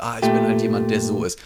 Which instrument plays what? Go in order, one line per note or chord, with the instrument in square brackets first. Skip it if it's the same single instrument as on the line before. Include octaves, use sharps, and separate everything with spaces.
[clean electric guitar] A#2 A3 G4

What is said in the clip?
Ah, ich bin halt jemand, der so ist.